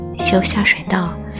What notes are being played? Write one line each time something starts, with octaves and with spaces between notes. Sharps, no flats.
E2 F4 F5
E1